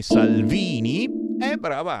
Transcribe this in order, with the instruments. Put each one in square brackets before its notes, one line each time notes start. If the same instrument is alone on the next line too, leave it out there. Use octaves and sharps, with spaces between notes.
[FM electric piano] A3 A#3 D4 E4 F4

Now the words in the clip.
Salvini? Eh, brava